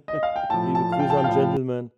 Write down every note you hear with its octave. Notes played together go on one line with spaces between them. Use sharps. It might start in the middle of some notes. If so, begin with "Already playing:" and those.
D#5
F5
G5
A2 F3 A5
A5
F5
G5
A5
G5
A2 F3 F5